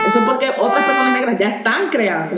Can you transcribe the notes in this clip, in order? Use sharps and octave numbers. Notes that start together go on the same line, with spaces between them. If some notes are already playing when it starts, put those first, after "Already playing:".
Already playing: A4
G4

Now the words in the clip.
Eso es porque otras personas negras ya están creando.